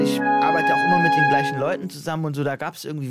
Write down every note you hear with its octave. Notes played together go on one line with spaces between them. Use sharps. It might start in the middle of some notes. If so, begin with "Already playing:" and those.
Already playing: C#3 G#3 B3
G#5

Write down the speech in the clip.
Ich arbeite auch immer mit den gleichen Leuten zusammen und so, da gab es irgendwie